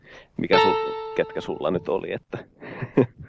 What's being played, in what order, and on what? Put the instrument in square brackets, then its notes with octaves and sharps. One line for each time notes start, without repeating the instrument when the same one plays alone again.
[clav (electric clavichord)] A4 A5 A#5